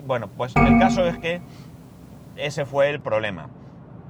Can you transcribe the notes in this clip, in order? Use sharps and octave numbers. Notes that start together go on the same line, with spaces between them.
G1 A#3 B3 G4 C#7 D#7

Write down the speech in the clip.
Bueno, pues el caso es que ese fue el problema.